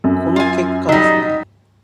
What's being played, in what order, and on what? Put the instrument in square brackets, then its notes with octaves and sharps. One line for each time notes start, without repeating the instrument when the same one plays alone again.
[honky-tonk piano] F#2
[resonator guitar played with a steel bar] F4 G#5
[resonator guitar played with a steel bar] F#3 G3 [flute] D#4 [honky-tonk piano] D#5 B6